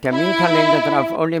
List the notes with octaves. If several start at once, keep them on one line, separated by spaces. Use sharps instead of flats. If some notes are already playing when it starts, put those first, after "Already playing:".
E4